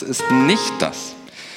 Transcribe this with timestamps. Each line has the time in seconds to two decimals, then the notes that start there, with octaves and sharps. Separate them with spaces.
0.19 A#4
0.30 C4
0.40 G#4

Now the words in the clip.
ist nicht das,